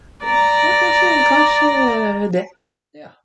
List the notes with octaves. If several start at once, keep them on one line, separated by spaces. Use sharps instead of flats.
D5 A#5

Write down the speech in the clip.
Ja, ja kanskje, kanskje det.